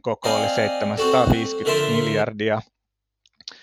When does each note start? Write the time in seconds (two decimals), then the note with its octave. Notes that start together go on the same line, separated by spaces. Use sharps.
0.24 C4 D5 D#5 F5 G#5
0.98 C4 F#4 A4
1.65 D3 F3 A#4 E5 A5 C6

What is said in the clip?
koko oli 750 miljardia.